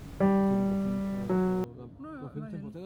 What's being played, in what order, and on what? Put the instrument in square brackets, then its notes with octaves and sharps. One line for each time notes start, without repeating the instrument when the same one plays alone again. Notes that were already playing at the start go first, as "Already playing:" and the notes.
[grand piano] G3
F#3